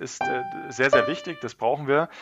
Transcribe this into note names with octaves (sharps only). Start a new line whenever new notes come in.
G5
D5